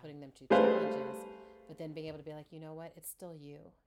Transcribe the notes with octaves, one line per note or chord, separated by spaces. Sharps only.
G3 A3 G#4 B4 C5 F5